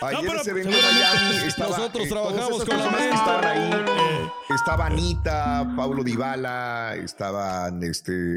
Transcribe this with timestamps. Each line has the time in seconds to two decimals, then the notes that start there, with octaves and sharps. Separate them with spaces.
0.70 C#5 G5 F6 G6 A6 D7
2.71 C#4
2.85 F#4
2.99 D4
3.11 A3
3.28 F5
3.42 G#5
3.56 G5
3.72 G#3
3.87 B4
3.98 B5
4.51 A#5 F6
4.71 C#2 G2
5.46 B3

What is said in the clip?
pero ese evento en Miami estaba. Nosotros eh, trabajamos con la personas que mente, estaban ahí. Raúl. Eh, Estaba Anita, Pablo Dybala, estaban este,